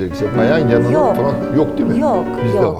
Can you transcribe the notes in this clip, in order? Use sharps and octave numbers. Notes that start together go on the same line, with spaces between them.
C#4
D4
E4
E2 B2 G3 A#3 D4 F#4
D4
G2 F#3 A#3 E4
D4
C#4 E4
E4 G4
A#2 A#3
F#4 A#4
F#4 A#4
G4 B4